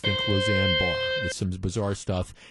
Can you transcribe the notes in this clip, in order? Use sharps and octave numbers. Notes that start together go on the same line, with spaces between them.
C5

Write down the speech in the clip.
Think Roseanne Barr with some bizarre stuff,